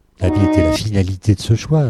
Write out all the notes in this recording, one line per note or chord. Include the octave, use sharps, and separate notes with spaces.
A#2 F#3 D#4